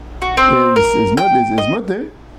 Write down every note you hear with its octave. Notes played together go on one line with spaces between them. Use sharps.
F#4
C4
A#4
G5
D#5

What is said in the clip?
is, is, is, is mutter,